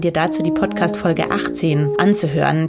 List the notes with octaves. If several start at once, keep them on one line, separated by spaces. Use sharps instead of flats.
D#4
G#3
A#1
G#4